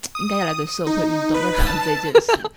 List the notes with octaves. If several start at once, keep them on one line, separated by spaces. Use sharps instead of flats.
D#6
D#4
B4
A5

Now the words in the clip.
应该要来个社会运动，要讲的这件事。